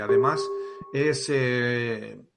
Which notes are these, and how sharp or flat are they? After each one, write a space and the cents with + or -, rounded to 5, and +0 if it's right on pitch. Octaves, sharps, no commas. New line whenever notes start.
G4 +25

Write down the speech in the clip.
Además, es eh,